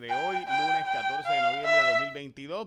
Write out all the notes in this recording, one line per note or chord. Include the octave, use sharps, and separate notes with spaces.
G5
G5
G5
F5
E5